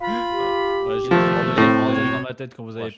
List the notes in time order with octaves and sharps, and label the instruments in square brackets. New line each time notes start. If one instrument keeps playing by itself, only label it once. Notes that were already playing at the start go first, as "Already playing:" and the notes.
[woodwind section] F4 B5
[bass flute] G4
[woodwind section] G2 D#3 A3 [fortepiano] F3
[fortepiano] A2 [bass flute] C4
[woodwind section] F#3 F#4 C#5